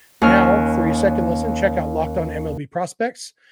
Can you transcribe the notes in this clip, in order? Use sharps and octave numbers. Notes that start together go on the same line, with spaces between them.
D#2 C#4 F6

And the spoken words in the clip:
Now, for your second listen, check out Locked On MLB Prospects.